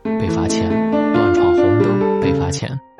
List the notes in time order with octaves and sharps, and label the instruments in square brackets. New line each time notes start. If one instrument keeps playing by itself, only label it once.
[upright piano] A3
E3
A3
A3
D4
F4
F4
D4
G3
A4
C#3